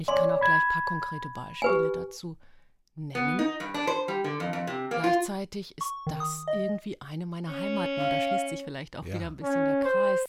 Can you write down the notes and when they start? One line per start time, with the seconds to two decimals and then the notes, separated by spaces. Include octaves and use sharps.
0.08 C#5 D5 G#5 C6
0.41 B5 G#6
1.62 G4 B4 G#5
3.15 B3
3.39 D#4
3.60 G2
3.74 D4
3.87 C5
4.08 G3
4.24 D3
4.40 F2
4.53 F2
4.67 C3
4.91 A#3
5.04 F4
5.81 C#6
6.07 D#3
6.20 D#6
6.48 D#5
7.49 C#4
7.98 F5
9.42 C#4
9.85 C5